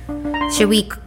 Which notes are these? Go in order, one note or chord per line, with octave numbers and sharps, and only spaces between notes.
D4
D4
A#5
D4 C6
D4